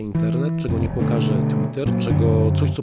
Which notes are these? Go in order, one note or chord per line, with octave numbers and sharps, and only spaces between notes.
E3
F2 C3
E1
B2 D3 A3
A#2 F#3
F#2 D3 D4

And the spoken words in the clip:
internet, czego nie pokaże Twitter, czego coś, co